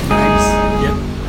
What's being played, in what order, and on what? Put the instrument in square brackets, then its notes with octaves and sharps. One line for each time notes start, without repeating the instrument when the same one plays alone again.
[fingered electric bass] G#3 [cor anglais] D#4 [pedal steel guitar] G#4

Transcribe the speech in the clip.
games. yep.